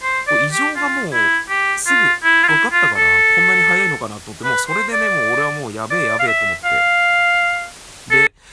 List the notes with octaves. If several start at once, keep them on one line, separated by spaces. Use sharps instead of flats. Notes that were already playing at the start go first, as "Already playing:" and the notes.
C5
D5
G4
F4
E4
G4
F4
E4
F4
E4
F4
A4
B4
C5
D5
D5
F5
E5
F5
A4